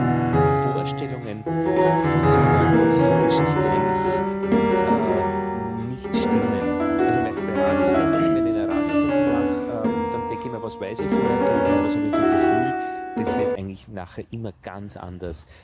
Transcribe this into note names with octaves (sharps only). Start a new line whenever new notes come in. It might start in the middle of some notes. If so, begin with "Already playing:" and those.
Already playing: B2 D3 E3
C#3
E3
F#3
F#3
E3
D3
C#3
B2
C#3
D3
E3
A#3
B3
C#4
E3
F#3
D3
F#3
G3
F#3
F#3
G3
G3
A#3
F#3
A#3
G3
F#3
G3
G3
A#3
B3
A#3
B3
D4
E4
F#4
G3
C#4
D4
C#4
F#4
E4
E4
D4
D4
C#4
B3
A#3
G3
A#3
B3
C#4
B3
C#4
D4
E4
F#4
G4
F#4
A#3
B3
B3